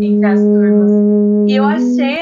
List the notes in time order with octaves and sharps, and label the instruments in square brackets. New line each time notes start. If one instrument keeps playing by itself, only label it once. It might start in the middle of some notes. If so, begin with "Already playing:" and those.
Already playing: [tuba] G#3
B3